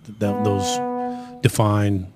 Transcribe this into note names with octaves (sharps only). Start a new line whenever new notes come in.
B3